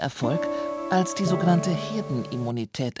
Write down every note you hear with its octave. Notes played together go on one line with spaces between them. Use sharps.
D4 E4 C#5
D3 G#3 A3 G4 E5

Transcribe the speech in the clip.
Erfolg, als die sogenannte Herdenimmunität